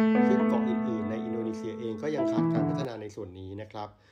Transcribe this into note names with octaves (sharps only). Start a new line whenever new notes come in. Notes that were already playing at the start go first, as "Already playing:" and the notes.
Already playing: A3
B3
A3
E4
E3
D3